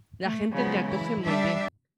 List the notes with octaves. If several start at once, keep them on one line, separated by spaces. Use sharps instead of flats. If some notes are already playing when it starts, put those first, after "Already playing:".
A3
C#3 F3 F#3 G#3 B3
E3 E4
G3 D4 E5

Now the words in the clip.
la gente te acoge muy bien.